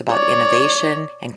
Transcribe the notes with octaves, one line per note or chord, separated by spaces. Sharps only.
C#5 D5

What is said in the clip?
about innovation and